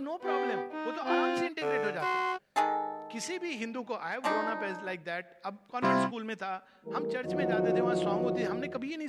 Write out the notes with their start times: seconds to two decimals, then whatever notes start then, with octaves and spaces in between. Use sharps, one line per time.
0.22 B3 G4
0.72 D#4
1.04 C4 F4
1.62 D3 A4
2.01 F#4 C6
2.56 D#3 G#3 G#4 A4
4.24 C#3 F3 D4 D#4
5.82 C3 G3 C4 E4 F4
6.84 E3 G3 A3 A#4
7.24 E2 D#3 F3 F#3 F#4 D#5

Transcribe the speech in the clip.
नो प्रॉब्लम वो तो आराम से इंटीग्रेट हो जाते। किसी भी हिंदू को I have grown up as like that अब कॉन्वेंट स्कूल में था। हम चर्च में जाते थे, वहाँ सॉन्ग होती हमने कभी ये नहीं